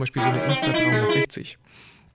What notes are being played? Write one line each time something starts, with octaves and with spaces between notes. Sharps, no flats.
G#2
D#2
C4
D#4
E4
G#3
E4